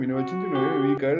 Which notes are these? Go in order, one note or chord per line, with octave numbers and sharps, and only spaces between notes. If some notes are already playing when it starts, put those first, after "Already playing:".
F#4
G4